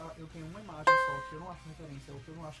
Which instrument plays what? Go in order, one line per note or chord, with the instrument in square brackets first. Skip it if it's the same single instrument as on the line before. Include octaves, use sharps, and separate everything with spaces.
[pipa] C5